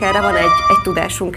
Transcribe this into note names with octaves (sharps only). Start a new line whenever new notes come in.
D#6
B5
F5
D#5
D6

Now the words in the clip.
erre van egy, egy tudásunk,